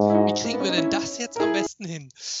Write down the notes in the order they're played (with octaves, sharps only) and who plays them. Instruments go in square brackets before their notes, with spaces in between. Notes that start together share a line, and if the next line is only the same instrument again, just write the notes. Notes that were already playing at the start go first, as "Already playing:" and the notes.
Already playing: [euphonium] G#2
[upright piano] E4
D#4 F#4
A#3
B3
C#4
D#4
C#4 E4
A#4
E4 G#4